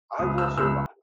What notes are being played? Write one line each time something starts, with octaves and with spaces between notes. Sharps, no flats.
C#2 D#6
E6
C#2 E6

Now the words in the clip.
I will survive.